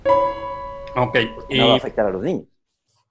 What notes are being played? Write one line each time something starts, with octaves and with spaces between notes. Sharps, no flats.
C#5 B5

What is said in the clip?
Ok. No va a afectar a los niños.